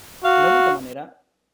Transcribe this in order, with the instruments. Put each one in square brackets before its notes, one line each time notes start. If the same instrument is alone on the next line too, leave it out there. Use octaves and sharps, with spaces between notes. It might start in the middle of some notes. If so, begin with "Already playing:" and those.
[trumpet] F#4 [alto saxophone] F5